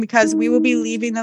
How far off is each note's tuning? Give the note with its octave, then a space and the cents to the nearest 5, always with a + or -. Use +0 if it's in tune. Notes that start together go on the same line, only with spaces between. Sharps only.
D#4 +30